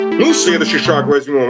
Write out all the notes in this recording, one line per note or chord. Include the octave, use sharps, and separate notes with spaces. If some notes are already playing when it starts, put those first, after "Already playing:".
Already playing: A3 G4
E4
A3
G3
G3
C3